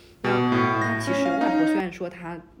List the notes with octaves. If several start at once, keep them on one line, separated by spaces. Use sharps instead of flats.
B2
A2
A#6
C#4
F5
D#4